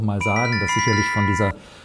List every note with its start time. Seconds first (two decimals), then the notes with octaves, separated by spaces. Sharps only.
0.21 B5 D7
0.36 B6
0.45 F6
0.52 A6
0.68 B5 C7
0.79 B6
0.88 A6
0.93 F6 B6
1.17 B5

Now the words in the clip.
mal sagen, dass sicherlich von dieser